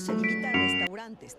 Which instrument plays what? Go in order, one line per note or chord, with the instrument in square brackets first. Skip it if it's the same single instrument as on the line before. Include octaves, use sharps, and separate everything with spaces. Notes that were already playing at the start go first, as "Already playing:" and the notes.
Already playing: [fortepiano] F#3
A3
[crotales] B6 D7
[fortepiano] F#2 [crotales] C#7 F7